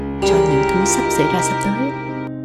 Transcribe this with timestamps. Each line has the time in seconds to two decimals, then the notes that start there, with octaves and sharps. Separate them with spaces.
0.22 G3 E4 G4 A#4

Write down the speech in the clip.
cho những thứ sắp xảy ra sắp tới.